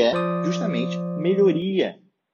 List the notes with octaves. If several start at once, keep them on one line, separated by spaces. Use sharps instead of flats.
F3 C5 D5 D#6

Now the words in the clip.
é justamente melhoria.